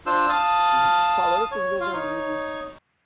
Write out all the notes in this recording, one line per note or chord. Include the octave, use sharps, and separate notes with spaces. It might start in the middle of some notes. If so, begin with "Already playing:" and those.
D4 F4 C5 E6
F5 A5 D#6
C#5
F4 F5
D#4 C#5